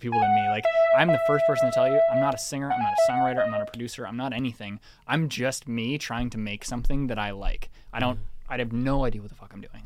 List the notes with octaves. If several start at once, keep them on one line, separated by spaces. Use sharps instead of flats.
G#5
F#5
E5
E5
F#5
G#5
E5
F#5
D#5